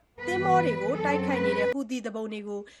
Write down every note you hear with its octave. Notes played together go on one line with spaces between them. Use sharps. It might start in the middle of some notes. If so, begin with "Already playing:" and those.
G2 E3 B3 B4
F#2 F#3 C4 A4
B4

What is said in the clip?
သင်္ဘောတွေကို တိုက်ခိုက်နေတဲ့ ဟူသီသူပုန်တွေကို